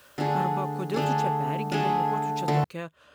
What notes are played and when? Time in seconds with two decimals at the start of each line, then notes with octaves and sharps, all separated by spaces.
0.18 D3 A3 D4 G#4
0.94 D3 A3 D4 G#4
1.72 D3 A3 D4 G#4
2.48 D3 A3